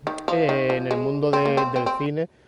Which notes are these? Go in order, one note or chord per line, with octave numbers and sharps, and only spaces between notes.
D#3
F3
D#3
F3
G#3
C4
A#3
C4
C4
C4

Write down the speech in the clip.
eh, en el mundo de, del cine